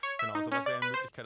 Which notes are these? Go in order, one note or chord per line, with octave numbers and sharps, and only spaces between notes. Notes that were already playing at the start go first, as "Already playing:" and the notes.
C#5
E5
D#4
C#4
D5
B4
C5